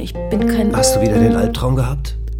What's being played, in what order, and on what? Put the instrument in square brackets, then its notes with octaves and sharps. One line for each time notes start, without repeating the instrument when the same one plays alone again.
[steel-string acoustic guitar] F3
G3
A#3
C4
A#3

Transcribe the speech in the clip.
Ich bin kein. Hast du wieder den Albtraum gehabt?